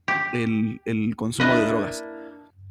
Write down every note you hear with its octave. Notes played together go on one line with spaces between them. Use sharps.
G4
A#3 D4 E4 B4 D#5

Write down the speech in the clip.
el, consumo de drogas.